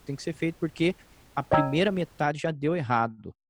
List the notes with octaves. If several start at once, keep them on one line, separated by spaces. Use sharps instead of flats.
C#5 D#5 G5 A#5 E6 G#6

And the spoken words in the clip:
tem que ser feito, porque a primeira metade já deu errado